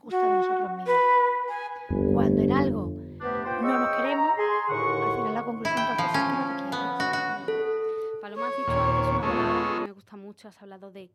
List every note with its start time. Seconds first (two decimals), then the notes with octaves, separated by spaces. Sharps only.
0.10 F#4
0.86 B4
1.48 G#5
1.91 G1 F2
3.21 C3 A3 B3 D4 G4 B4
3.45 F3 A#3 B4 C5 G5
3.63 C#3 G#4 D#5 G5 C#6 E6
4.05 A#5
4.38 G#4 C6
4.70 D#2 A2 D3 F#5 C#6
5.65 E4
5.77 G5
5.98 F3
6.14 C#4
6.72 B3
7.00 F#4
7.13 F#4
7.48 A4
8.36 C#5 C#6
8.68 D#2 A#2
9.23 G#3 B3 C#4 F4 A4